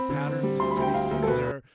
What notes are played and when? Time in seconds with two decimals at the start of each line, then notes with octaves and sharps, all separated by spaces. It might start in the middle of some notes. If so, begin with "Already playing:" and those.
Already playing: C4 B5
0.10 D3
0.26 C4
0.43 G3
0.59 D2 C6
0.71 B5
0.77 D2
0.82 G5
0.93 D2 F5
1.11 D2
1.23 A4
1.27 B2 B4